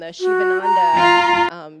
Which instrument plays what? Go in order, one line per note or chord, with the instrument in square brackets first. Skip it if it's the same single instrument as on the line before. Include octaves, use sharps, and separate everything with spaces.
[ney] F#4
A#5
[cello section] F4